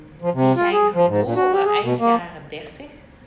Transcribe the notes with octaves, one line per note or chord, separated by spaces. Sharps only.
F3
C3
F4
G#4
F3
G#2
A#2
F#4
G4
G#4
B2
A#3